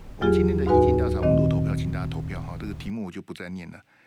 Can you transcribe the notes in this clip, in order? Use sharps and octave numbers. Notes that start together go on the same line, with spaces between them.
E2 F#3 F4 G4 G#4
D2 G#2 D#4 F#4 B4 G#5
A#2 D#3 C4 D#5